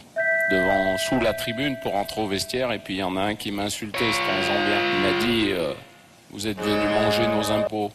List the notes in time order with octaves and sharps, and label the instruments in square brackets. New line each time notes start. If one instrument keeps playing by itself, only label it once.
[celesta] E5 G6 B6
[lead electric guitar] F4 C#5
[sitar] G#2 C#3 G3 [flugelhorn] G#3
[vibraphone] D5 D#5